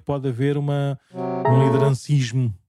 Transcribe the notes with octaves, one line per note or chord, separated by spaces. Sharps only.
C3 F#3
C#3 A3 G#4 E5 A#5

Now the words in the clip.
pode haver uma, um liderancismo